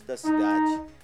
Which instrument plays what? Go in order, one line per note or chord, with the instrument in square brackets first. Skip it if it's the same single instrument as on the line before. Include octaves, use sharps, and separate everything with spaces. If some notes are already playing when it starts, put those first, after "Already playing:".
[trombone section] D#4